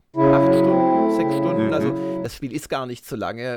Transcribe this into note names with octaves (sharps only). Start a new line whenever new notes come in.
C#3 E4
F#3
C4
A3
C#3
F#3
C#3
F#3